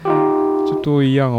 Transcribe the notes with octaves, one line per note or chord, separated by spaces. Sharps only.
D#4 F4 G4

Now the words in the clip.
就都一样哦。